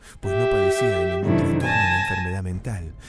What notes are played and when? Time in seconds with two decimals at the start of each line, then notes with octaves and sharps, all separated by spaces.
0.25 G4 E5
1.22 F#2 C3 D#3 A3 D4 E4
1.62 G#5 A5 A#6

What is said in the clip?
pues no padecía de ningún trastorno ni enfermedad mental,